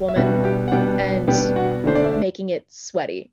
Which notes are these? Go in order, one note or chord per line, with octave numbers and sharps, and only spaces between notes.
E5
B2 G3 B3 D4 F#4 F#5
G4 G5
F#5
B2 G3 B3 D4 G4 G5
B2 G3 B3 D4 G4 G5
F#4 F#5
D3 A3 D4 C5
D5
E5